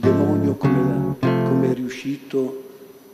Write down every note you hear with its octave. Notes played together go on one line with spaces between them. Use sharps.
G#2 F3 A3
D2 C#3 F#3
C3 F3 A3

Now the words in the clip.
demonio come, come è riuscito